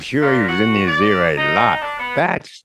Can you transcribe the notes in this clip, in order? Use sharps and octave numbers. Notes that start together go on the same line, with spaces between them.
A#2
F#4
D5
D#4
D4
B3